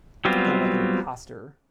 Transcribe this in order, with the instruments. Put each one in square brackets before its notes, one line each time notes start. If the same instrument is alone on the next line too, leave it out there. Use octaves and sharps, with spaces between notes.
[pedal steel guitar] F#3 G3 B3 C4 F4